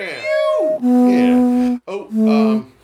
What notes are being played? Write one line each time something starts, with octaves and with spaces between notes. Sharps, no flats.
D#5
B3
A3